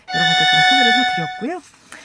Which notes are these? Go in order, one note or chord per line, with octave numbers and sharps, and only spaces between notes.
F#5 A6